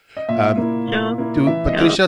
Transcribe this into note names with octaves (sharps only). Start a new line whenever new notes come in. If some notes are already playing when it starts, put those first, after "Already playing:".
D#5
A#2 E5
A#3 E4
A#2
A#3 E4
E3 E5
D#5
G#3 D#5